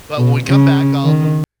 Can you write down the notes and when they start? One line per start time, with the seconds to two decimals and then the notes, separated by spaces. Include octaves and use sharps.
0.17 B2
0.46 C#3
1.04 D#3